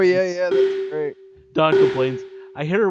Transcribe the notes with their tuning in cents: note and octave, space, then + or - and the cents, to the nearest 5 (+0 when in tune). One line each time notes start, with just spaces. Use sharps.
G4 -30
G4 -35